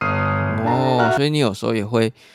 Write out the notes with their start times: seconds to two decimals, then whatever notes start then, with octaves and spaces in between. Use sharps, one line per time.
0.01 G1 D#6 F6 C7 D#7
0.65 D4 A4 A5 A#5
0.98 F#4 E5 F#5 A#5 F6 F#6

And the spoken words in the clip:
哦，所以你有时候也会，